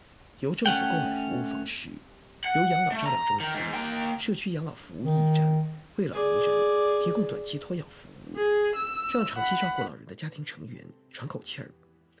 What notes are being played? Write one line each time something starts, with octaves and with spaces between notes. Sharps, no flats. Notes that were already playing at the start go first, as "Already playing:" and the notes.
A3 C#4 F#5 G5
F#5
A3
A#5
D#3
G#2
A#3 G5
D#3
G#4 D5
G#4
E6
F#5 B5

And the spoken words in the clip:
由政府购买服务方式，由养老照料中心、社区养老服务驿站为老年人。提供短期托养服务，让长期照顾老人的家庭成员喘口气儿。